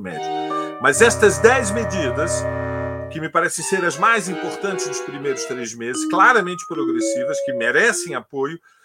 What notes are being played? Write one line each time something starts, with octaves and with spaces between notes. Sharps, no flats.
D#3 D#4 G4 F#5
D5
F2 B2 D5 D#5
G4 A5 A#5
C5 C#5 E5
D#4 E4 G#4 A#4 F#5 G5
F#4 G4 B4 F5 G#5
E4 A#4 E5 F5
D#4
D#6
E4
C#5
F4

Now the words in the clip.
médio. Mas estas dez medidas, que me parecem ser as mais importantes dos primeiros três meses, claramente progressivas, que merecem apoio,